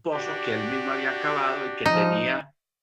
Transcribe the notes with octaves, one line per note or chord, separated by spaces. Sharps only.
D4 F#4 G4
F3 D#4